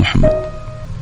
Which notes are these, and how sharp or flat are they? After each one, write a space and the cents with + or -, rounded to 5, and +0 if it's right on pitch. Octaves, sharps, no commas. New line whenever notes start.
D#5 -5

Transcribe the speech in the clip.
محمد.